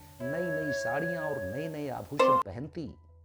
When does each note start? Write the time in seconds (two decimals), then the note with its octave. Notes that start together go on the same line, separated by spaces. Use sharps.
0.20 E4 C#5
2.19 C4 F4 C5 D5 C6